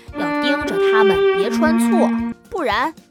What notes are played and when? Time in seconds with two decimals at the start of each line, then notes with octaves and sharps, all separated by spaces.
0.15 D4
0.70 G4
1.48 A#3